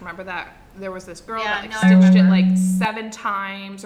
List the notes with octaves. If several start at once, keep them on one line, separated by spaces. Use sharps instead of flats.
F#3